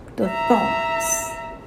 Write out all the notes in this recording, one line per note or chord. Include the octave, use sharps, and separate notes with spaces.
E5 A#5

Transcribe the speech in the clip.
the thoughts.